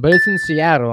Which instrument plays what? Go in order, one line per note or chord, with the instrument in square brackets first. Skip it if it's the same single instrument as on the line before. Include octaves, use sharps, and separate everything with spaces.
[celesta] A6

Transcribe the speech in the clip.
But it's in Seattle.